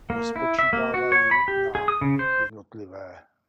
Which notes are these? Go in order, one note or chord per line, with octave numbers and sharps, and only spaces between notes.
A#3
E4
E5
A#3
F#4
C#5
B5
G4
G#4
D#6
C#3
C5